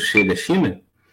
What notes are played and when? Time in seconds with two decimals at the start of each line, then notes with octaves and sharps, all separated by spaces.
0.17 D7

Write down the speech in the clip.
chega à China,